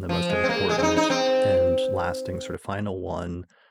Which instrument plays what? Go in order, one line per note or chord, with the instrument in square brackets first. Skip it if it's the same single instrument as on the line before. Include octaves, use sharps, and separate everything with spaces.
[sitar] F3
G#3
C4
A#3
G#3
C4
D#4
D#4
C4